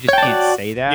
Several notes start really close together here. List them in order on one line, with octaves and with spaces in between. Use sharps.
C#5 G5 A5 D5 F#4